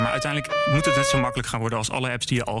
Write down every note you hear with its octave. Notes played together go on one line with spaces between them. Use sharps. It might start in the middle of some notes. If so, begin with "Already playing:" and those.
Already playing: D#5
D5
C#5